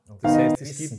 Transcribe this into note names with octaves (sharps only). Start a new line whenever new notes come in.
D#3 B3 D#4 F5
D#5